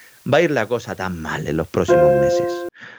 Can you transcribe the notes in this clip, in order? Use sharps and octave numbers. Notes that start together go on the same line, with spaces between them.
F4 C5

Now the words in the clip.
va a ir la cosa tan mal en los próximos meses.